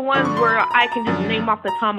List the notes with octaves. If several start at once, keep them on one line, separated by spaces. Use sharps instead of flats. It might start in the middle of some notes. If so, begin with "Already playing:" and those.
G2 D3 F3 D6
C#6
C6
B5
B5
A#5
A5
A#5
F#2 D3 F3
A#5